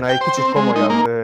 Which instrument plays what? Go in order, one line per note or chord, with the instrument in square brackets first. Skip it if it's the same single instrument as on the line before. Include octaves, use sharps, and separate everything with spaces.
[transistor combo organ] G5
C5
C4
G#3
D#4
A#3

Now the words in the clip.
Na, egy kicsit komolyabb